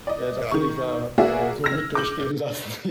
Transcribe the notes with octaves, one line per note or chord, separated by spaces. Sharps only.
D5 D#5
D#3 C#6
A#3 F#4 G#4 D5 E5
E6 F6 G#6 A#6
D6 G6 F#7